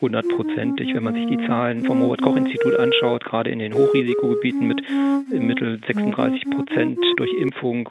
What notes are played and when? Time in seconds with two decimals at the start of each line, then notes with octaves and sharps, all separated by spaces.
0.23 F4
0.42 D#4
0.62 C#4
0.82 C4
1.01 A#3
1.78 C4
2.18 C4
2.56 A#4
3.73 G#4
4.07 F#4
4.12 G#4
4.50 C#4
4.88 C#4
5.27 C4
5.93 G#3
6.18 C4
6.45 C#4
6.70 D#4
6.96 F4
7.21 F#4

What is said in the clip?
hundertprozentig, wenn man sich die Zahlen vom Robert Koch Institut anschaut, gerade in den Hochrisikogebieten mit im Mittel 36 Prozent durch Impfung